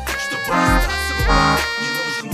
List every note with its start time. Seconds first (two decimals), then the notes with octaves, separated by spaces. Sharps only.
0.11 C#5
0.50 F3 C4 D#4 F4
0.89 G4
1.27 D#3 G#3 C#4 A#4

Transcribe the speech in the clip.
Чтобы остаться в умах, не нужен